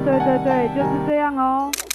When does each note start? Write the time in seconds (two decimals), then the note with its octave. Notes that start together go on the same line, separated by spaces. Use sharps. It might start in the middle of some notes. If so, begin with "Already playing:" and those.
Already playing: C3 D#3 G3
0.13 A5
0.20 F#5 G#5
0.49 G5 A5
0.79 C3 D#3 G3 G#5 A#5